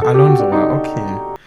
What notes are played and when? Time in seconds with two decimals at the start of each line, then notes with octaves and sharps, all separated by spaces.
0.02 A4
0.14 G4
0.27 F#4
0.39 D4
0.52 D#4